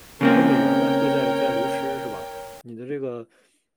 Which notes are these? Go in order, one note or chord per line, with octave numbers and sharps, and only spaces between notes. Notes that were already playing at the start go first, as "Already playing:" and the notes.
C#3 A#3 C4 A#4 C#5 G5